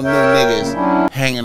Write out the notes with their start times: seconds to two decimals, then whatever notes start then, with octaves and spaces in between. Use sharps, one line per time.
0.04 A#4 C#5 E5 G5
0.53 A#2 C#3
0.73 F#3 C#4 D4 E4